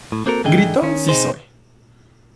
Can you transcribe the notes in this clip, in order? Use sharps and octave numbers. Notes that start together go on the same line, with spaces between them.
A2
A#3 C4 F#4 A4 A#4
G#2 D3 E3 G#4 D#5 G5
D#3 C#4
C3 D#4 G#4 C5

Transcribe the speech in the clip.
Gritón sí soy.